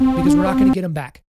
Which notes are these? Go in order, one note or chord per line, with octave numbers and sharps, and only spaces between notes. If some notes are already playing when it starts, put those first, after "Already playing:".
Already playing: C4
D4
C4